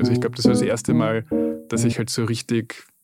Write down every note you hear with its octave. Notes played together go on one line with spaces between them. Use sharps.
B2
G#3 B3 D#4
D#3
A#3 D#4 A#4 C#5
A#2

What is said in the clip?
Also ich glaube, das war das erste Mal, dass ich halt so richtig,